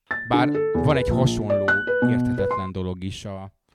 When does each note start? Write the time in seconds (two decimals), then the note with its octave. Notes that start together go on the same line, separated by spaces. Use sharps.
0.11 A6
0.34 D3
0.54 A4
0.75 E2
0.94 B4
1.11 A#1
1.50 D5
1.68 F#6
1.87 B4
2.02 B2
2.38 B4
2.51 C6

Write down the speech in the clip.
bár van egy hasonló érthetetlen dolog is a,